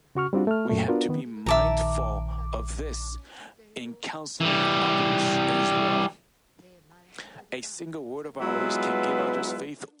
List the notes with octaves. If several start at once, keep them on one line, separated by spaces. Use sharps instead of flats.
C#3 F#4 C#6 F6
G3 C4 D4 F4 F#4
A3 F6
F#2 A#2 A3
B3 D4 F4 F#4 A#4
D#3 B3
A#1 D#3 E5 A5 A#5 D6
E3 G3
F#3 G#3 B3 E4 F4 B4